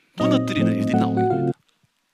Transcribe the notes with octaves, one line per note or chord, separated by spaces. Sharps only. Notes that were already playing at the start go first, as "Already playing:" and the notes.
A#2 F#3 C4 D#4 D#5
A2 F3 A3 C4
A2 F#3 A3 C4 F#5
F#4 F#5
C#3 A3 C4 F4 F5